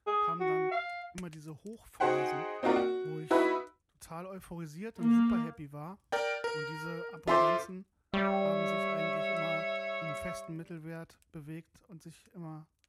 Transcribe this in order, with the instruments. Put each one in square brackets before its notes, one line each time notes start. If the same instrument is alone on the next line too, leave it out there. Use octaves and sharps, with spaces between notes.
[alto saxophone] G#4
F#4
F5
[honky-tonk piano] D#4 F#4 G#4 C5 F#5 G5
C4 D#4 F4 F#4 A#4 D5
F#4
D#4 E4 F#4 B4 B5
[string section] A#3
[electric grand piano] A#4 D5 G5
A#4
[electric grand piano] F4 A4 C5 [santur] E5 C6 D6
[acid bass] G3 [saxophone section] C#5 E5